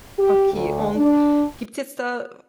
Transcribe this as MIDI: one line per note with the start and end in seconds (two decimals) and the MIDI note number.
0.18 0.50 67
0.53 0.89 38
0.96 1.45 62